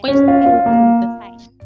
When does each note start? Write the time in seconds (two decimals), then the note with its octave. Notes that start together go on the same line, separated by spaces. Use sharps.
0.08 C#4
0.28 F4
0.46 F4
0.66 A#3